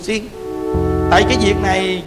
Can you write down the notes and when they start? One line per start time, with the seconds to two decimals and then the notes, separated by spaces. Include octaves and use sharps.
0.32 D#4 F#4 A4
0.74 C2 F2